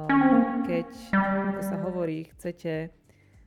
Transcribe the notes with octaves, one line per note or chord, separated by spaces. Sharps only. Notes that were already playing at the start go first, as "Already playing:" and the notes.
C#4
C4
A#3
G3